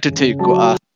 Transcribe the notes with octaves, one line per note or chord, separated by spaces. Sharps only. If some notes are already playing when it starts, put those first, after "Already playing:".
C#3
F#3 A5